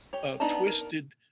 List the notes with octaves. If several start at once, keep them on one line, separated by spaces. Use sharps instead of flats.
G4 C#5
B3 D4 D#4 D#5 A5
A#4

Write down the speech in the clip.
uh, twisted